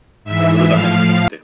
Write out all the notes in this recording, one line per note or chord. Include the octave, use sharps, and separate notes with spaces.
G#2 E3 E5
A2 F3 F5